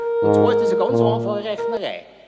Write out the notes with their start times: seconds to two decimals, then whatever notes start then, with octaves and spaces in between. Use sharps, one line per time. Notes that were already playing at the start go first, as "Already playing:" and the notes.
Already playing: A#4
0.23 G#2
0.90 A#2
1.58 A#4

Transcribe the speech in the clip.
Und zwar ist das eine ganz einfache Rechnerei